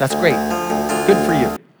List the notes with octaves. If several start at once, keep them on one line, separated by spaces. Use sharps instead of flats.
D2
D2
F3
D2
D2 D4 F4
D2
D2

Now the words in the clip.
That's great. Good for you.